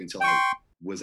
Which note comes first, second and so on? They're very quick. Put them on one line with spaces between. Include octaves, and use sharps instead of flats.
G5 C#6 C6